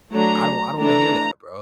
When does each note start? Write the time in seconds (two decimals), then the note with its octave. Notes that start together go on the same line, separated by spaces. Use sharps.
0.13 F#3 A3 D4 A#5
0.81 E3 A3 D4 A#5